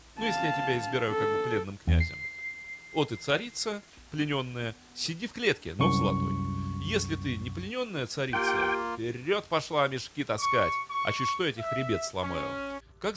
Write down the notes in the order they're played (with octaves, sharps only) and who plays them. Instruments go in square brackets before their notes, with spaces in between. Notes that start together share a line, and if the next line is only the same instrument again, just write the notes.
[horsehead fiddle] F5 A5
A4
[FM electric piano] E2
C7
[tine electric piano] C2 F#2 C#6
[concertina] A#3 F4 [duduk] G4 [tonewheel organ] G5
[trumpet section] C#6
C#6
E5
C#4